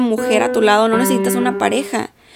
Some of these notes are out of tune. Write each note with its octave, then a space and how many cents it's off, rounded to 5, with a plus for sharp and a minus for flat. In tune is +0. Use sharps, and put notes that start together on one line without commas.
B3 +25
G3 -20
G3 +30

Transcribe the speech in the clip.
mujer a tu lado, no necesitas a una pareja.